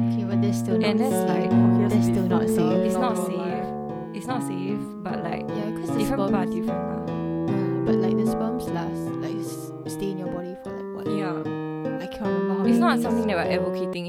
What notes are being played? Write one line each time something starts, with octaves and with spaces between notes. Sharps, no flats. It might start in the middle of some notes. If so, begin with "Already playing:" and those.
Already playing: A#2
A#2
A3
F#3
A#2
A#2
A3
F#3
G#3
D2
E3
C#3
G#3
D2
E3
C#3
A3
E2
E3
C3
A3
E2
E3
C3
D#3
D#3
C4
G3
D#3
D#3
C4
G3
A#3
F2
F#3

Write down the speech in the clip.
Okay, but that's still not And that's safe. like Okay, That's a bit still not fucked up, safe. it's not, gonna lie. safe. It's not safe, but like yeah, because the different people are sperms. different lah. No, lah, but like the sperms last like stay in your body for like what? Yeah. I can't remember how many. It's not days. something that we're advocating,